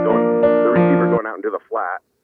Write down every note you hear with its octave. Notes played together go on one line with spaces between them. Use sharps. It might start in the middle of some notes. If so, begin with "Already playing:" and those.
Already playing: F3 D4
A#3
D4
F3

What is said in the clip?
going, the receiver going out into the flat,